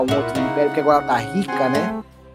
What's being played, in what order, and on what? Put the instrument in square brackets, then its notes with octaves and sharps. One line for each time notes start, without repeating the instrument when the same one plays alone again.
[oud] A#2 E4 [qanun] B4 C#6 [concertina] F#5
[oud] C#3 [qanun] A#3 D#4 E4
[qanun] C4 G#4 [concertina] F#5 G#5 C6
[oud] A3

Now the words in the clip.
um outro império, porque agora ela tá rica, né?